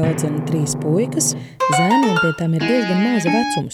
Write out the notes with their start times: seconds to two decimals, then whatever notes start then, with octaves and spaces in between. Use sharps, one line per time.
0.03 B2 D3 E3
1.60 C5
1.72 F#5
1.90 A#5
2.03 A4
2.16 F6
2.61 G#3 B3 E4 G#6
3.27 D4 G#5 C#7